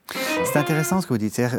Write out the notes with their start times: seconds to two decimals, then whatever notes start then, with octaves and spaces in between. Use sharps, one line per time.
0.17 C4
0.27 D#4
0.37 B4
0.47 C5
0.57 F4